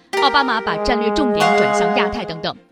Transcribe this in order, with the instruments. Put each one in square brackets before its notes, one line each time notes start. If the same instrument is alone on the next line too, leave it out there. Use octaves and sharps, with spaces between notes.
[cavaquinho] G4 A#4
[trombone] G#3
[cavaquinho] F5 F#5 C#6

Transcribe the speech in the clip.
奥巴马把战略重点转向亚太等等。